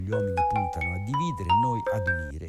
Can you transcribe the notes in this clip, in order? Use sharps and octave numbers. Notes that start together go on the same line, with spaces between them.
B4
G#5
G5
C#7
B5
A#5
C5
G6